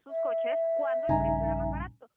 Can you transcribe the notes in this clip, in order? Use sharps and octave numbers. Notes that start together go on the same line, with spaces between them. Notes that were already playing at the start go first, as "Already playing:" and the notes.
E5
A#1 G2 C#3 D#4 G#5 A#5